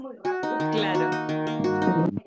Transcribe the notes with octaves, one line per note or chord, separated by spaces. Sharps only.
F#4
D#4
D#3
A#3
F#4
D#4
D#3
A#3
F#4
D#4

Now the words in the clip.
muy rápido, Claro. y ella